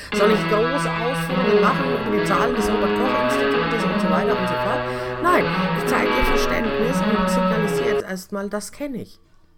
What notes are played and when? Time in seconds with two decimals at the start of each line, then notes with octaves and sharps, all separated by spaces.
0.13 G#3
0.23 F#3
0.32 E3
1.31 F#3
1.44 G#3
1.56 F#3
1.68 E3
1.81 C#3
1.93 B2
2.06 G#2
2.18 E3
2.31 C#3
2.55 G#2
2.68 G#2
2.80 G#2
3.05 B2
3.30 C#3
3.54 E3
3.80 F#3
3.92 G#3
4.05 F#3
4.16 C#3
4.29 B2
5.28 C#3
5.40 E3
5.53 F#3
5.66 E3
5.78 C#3
5.87 B2
5.96 G#2
6.05 B2
6.27 C#3
6.40 B2
6.65 C#3
6.81 E3
6.90 F#3
7.02 G#3
7.14 F#3
7.27 F#3
7.39 F#3
7.51 E3
7.65 C#3
7.76 C#3